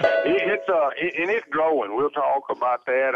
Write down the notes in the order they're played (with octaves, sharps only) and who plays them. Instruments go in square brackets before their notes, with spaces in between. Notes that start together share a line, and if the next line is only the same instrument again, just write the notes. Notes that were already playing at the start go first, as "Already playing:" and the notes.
[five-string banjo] B4 C#5 E5